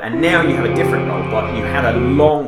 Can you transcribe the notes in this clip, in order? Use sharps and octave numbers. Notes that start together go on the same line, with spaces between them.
F2 C#3 F3 E4
F4
G4
F#4